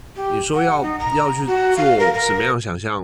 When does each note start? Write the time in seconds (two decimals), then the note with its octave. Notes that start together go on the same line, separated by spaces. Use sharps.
0.16 G4
0.54 F#5
0.82 D#4
0.99 A#5
1.47 F#4
1.77 F5
1.99 A#4
2.14 A#4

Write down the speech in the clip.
你说要要去做什么样想象？